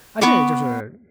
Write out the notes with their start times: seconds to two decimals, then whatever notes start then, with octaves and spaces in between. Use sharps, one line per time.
0.21 B3 B4 C#6 D6